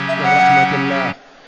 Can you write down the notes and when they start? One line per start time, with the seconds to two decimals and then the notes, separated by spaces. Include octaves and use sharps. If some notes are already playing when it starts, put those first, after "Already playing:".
Already playing: C#3 F#3 C#4 G4
0.08 E5
0.23 F#5